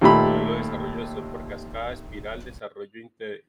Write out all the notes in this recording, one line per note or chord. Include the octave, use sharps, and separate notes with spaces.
D#2 A#2 A3 G4 B5